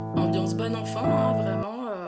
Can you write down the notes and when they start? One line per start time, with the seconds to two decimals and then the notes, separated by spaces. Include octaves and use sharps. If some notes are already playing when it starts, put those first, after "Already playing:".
Already playing: A2 E3
0.14 A2 E3
1.04 A2 E3 E5